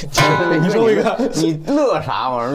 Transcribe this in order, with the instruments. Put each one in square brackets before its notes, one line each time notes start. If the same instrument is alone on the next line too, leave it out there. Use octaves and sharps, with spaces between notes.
[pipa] G3 G#3 B3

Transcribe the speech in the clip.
威 你说威哥，你乐啥玩意儿？